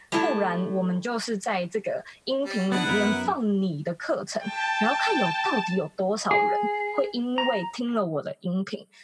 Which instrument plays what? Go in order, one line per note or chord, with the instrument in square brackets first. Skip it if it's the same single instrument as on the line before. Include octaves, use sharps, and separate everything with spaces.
[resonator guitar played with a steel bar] G3 A3 E4 A5
[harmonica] G3
[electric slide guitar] B3 D4 [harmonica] E4 B4 F#5
[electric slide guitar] F#2 B3 A#4
[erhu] G5 [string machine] A5
[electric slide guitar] G#4
A#5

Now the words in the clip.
不然我们就是在这个音频里面放你的课程，然后看有到底有多少人会因为听了我的音频，